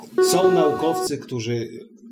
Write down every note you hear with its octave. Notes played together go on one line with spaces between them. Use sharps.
F#4
F#4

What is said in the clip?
Są naukowcy, którzy